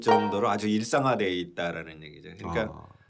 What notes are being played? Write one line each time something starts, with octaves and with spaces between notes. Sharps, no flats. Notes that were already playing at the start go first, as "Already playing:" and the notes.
A#4 G5